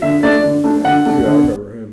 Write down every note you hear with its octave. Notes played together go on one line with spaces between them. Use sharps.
D3 E5
A3 D4 D5
D3
A3 D4
D3 F#5
A3 D4
D3